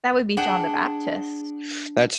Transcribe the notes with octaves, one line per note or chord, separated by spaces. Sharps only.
D4 G#4 F#5 G5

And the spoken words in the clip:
that would be John the Baptist. That's